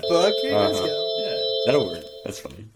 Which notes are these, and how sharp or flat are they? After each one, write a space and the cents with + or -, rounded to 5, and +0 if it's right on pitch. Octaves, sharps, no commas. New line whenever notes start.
A4 +0 C5 +0 E5 +0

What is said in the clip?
book. Here you Uh-huh. go. Yeah, that'll work. That's funny.